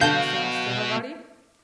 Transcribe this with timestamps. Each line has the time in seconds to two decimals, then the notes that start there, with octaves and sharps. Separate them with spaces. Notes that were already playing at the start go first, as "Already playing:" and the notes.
0.01 B2 D3 F#4 F5 A5 G6